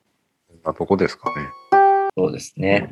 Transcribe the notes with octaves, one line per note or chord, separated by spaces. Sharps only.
C#6
G4